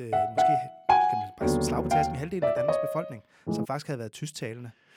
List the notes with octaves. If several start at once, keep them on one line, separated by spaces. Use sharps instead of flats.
E5 F#5
E5 F#5
F#5 G#5
D#2 D3 F#3 B3
F5 G5
D5 E5
D5
C#5 D#5
A2 E3 G#3